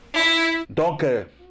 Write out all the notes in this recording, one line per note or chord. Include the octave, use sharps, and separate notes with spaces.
E4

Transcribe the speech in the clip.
Donc, euh,